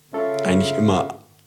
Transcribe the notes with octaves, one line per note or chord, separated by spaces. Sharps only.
C#3 C#4 F4 A4 C#5 E5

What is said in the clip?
eigentlich immer